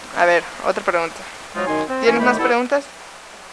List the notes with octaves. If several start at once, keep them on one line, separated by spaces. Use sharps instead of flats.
F3 F#3 G#3 D#4 F4
F#2 D#3 D#4 G#5 C6
C4
E3 C#4
A2 D#3 A3 G4 B5
G3 B3 E4 A4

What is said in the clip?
A ver, otra pregunta. ¿Tienes más preguntas?